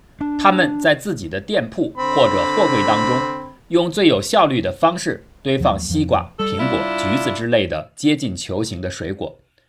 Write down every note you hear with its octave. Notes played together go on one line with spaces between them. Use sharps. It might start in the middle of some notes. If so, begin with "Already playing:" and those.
D4
D3 C4 B5
D#2 F3 F#3
F2 F3
G3 A4
D4 E4 F4